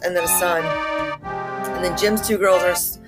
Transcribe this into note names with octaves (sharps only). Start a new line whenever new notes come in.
F#2 A5 D#6
D#4 D5
C3 G#3 G4
D5 F5 A5